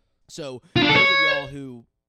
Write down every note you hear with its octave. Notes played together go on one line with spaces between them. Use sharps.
F4
D4
A4
C#5